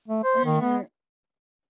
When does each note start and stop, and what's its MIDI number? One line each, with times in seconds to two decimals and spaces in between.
0.08 0.23 57
0.24 0.42 72
0.45 0.59 51
0.61 0.77 59